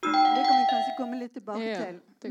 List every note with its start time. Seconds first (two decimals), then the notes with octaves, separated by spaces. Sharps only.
0.03 A3 D#4 F#4 E6
0.14 G5
0.25 F#5
0.36 F#5
0.45 G5
0.53 F#5
0.69 E5